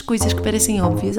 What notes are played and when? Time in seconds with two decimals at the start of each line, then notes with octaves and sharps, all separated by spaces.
0.21 F2
0.83 G#2